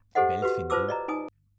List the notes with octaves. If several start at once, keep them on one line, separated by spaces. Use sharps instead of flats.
G4 A4 C5 D#5 F#5
F#4 G4 B4
F4 B4 C5 A5 D6 E6
D5 D#5 A#5
D#4 G#5 D#6